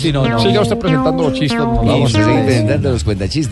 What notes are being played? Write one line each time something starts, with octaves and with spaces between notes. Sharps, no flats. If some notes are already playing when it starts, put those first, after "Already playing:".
A#3
C4
A#3
D#4
C4
D#4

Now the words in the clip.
Sí, no, no, Siga usted presentando los chistes, don Vamos Alfonso. a seguir sí, presentando los cuentachistes.